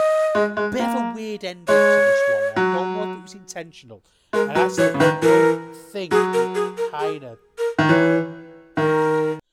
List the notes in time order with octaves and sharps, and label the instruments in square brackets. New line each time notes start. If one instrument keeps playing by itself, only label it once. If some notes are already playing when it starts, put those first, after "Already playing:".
Already playing: [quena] D#5
[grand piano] G#3
G#3
A#3
[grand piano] G#3 [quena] C#5
[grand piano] F#3
[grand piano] G#3 [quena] A#4
[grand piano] F#3 [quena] B4
[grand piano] E3 [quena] C#5
[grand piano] C#3
[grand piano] D#3 [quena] B4
[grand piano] E3 [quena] A#4
[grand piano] F#3 [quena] G#4
[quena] A#4
G#4
A#4
G#4
A#4
[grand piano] D#3
[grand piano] E3 [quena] C#5
[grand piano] D#3 [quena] A#4